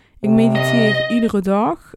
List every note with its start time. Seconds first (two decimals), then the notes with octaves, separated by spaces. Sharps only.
0.23 C3
0.55 D#5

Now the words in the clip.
Ik mediteer iedere dag.